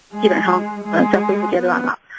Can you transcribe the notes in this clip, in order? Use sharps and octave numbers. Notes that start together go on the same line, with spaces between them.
G#3
G#3
B3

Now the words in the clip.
基本上嗯、呃在恢复阶段了。